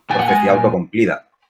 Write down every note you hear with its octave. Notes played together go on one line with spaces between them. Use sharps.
A#2 G#5
F#5
G#3 G#5
A#2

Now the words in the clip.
profecía autocumplida.